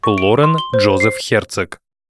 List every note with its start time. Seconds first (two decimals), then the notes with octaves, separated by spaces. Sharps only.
0.04 C#6
0.18 D7
0.43 C6
0.58 G7
0.74 C5
1.00 C7